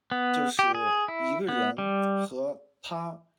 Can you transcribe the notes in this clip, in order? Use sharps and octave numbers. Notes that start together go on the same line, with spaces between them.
B3
G4
G#4
E4
B3
G3